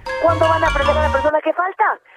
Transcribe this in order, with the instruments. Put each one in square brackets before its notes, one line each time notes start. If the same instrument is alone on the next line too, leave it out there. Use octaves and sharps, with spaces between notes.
[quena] C5 [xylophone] A#5 G#6
[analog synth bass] G2 [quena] C#6
[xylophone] G#6 F7 F#7
[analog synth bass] G1 [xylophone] F6 D7 F#7
[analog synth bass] D#2 [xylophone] C#5 B5 [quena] D6
[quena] A#5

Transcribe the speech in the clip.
¿cuándo van a aprender a la persona que falta?